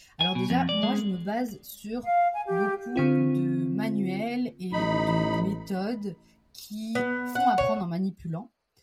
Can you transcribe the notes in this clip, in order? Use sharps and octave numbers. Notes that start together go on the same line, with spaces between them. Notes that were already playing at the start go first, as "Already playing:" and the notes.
G#5
B2
F2
D5
G#3
F5
G#5
G4
D3 C4 F4
A1 D#4 B5
B3
F#5
C#5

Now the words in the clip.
Alors déjà, moi, je me base sur beaucoup de manuels et de méthodes qui font apprendre en manipulant